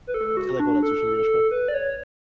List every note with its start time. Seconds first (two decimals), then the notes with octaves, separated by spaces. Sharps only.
0.07 B4
0.14 A4
0.37 F#4
0.60 D4
0.83 A4
1.17 A4
1.51 B4
1.68 D5
1.74 C#5